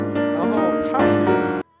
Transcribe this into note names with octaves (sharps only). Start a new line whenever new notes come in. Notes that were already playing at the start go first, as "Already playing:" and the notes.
Already playing: G#2 A#3 D4 F4
A#3 D4
A#3
D#4
A#3
G#2 D4 F4
F#3 F#4 A#4